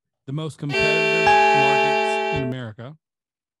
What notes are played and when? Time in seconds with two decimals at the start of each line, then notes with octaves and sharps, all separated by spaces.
0.70 A3 G4
1.27 G#5